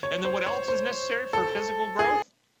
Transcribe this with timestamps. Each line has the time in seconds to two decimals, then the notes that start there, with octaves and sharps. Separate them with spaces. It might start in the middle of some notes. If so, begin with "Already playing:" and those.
0.03 C#5
0.25 C5
0.46 C#5
0.68 C5
1.33 A4
1.99 G#4